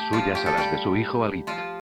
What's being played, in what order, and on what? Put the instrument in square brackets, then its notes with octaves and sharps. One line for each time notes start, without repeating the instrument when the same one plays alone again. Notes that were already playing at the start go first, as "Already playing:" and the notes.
Already playing: [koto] A3 G4
F3 F4
G4
A4
G3 G4
F3 F4